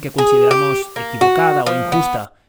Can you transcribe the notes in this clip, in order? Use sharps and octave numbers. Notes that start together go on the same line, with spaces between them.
G#4
G4
A#3
F#4
F3
B3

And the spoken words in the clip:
que consideramos equivocada o injusta?